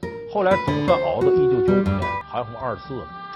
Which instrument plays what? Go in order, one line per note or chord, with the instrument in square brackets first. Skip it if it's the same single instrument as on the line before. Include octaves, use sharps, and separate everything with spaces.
[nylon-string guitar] A#4
B4
D3
C5
F#4
G3
G2
B4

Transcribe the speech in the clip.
后来总算熬到一九九五年，韩红二十四了，